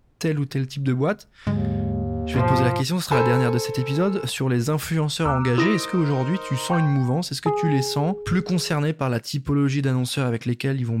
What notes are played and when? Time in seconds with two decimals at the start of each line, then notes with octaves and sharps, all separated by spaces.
1.47 D#2 G#2 D3 F#3 G#3
2.36 G#2 B2 F3
3.11 A4 C5 G#5 A#5 B5
5.25 D#2 A#5 D6 E6 F#6
5.58 D#4 E4 A#4 C5 D#6 A#6 D7
6.70 G5 C#6 G6
7.46 G#4